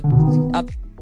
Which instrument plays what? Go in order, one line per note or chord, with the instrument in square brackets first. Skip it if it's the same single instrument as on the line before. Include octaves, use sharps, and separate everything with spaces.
[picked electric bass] D3
B2
D#3
B3